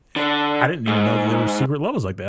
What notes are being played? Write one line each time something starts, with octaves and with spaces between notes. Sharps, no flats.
D3
G#2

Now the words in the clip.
I didn't even know that there were secret levels like that.